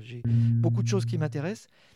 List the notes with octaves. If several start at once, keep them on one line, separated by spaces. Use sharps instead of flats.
A#2